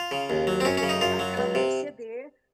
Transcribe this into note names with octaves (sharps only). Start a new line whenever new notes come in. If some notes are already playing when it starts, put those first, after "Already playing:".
Already playing: F4
C#3
D#2
F#3
C4
F#2 C#4
C#4
C#3
D#4
F#2 F4
F#3
C#2
C3